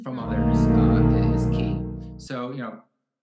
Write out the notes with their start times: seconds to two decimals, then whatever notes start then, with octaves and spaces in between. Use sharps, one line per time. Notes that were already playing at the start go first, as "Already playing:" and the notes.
0.18 B1 D#3 F#3 A3 A#3